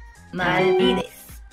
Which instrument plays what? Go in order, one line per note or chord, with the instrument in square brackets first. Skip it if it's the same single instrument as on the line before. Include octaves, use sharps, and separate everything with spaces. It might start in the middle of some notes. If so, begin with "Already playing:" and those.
[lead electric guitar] D#2 E3
[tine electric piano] F#4 [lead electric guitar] G5
[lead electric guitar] F#3 G3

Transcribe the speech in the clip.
Malvides.